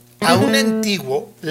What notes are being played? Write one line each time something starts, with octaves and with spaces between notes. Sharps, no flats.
G#3
B3
A#2
C#4
A3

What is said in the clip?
a un antiguo